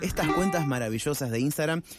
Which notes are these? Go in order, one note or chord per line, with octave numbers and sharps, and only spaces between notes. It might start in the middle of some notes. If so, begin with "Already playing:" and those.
G3
D#3
G4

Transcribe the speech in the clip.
estas cuentas maravillosas de Instagram